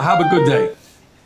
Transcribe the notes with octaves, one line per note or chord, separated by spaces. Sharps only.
F5
G5
A#4
A4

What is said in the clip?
Have a good day.